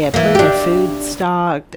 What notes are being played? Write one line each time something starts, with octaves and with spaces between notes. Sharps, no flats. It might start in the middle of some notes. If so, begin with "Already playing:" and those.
E3 A#3
D4 G4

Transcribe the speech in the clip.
had plenty of food stocked